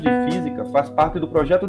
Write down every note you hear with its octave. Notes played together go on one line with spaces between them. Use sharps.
B3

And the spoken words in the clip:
de Física faz parte do projeto